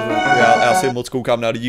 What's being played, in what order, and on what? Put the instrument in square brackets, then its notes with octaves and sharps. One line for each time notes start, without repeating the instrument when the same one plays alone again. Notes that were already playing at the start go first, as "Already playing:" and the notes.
Already playing: [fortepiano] A3
[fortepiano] D#4 [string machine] F#5
[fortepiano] C#3
[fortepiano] A3 [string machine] F#5
[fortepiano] A3
F#3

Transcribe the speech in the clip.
já, já si moc koukám na